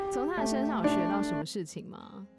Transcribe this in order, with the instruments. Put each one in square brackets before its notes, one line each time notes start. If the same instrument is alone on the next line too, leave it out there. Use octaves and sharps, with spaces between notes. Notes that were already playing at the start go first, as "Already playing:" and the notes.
Already playing: [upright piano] G4
A3
D4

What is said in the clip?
从他的身上有学到什么事情吗？